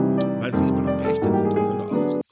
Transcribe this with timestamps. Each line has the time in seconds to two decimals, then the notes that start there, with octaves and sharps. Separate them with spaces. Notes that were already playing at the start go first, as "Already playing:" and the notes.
Already playing: C3 E3 G3 C4 D#4
0.18 D5
0.53 F2 C3 D#3 G3 C4
0.87 D5
1.05 A4
1.22 G#2 E3 G3 A#3 F#4
1.33 G4
1.45 G#4
1.56 G#4
1.91 D3 F#3 B3 D4